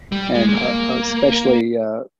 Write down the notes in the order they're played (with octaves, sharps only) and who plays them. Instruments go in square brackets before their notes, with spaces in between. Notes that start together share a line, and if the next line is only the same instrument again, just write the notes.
[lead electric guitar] G3
G#3
G#3
A#3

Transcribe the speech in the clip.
and uh, especially uh,